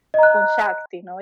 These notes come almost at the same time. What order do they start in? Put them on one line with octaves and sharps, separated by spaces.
D#5 A#5 F#6